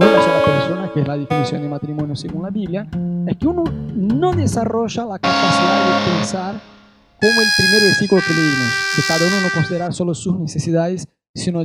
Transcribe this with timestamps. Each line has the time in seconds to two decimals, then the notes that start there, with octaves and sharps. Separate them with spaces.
0.01 C#4 E4 A4 D5
0.14 D5 B5
0.44 C#6
1.31 B3
1.99 D#3
2.28 F#3
2.66 D#3
2.93 F3
3.42 D#2
3.66 D2
3.89 E2
4.10 D3
4.32 G2
4.52 G#3
5.24 G#2 C#4 C#5 F5
7.23 G#5
8.18 G4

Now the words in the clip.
una sola persona, que es la definición de matrimonio según la Biblia, es que uno no desarrolla la capacidad de pensar como el primer versículo que leímos, de cada uno no considerar solo sus necesidades, sino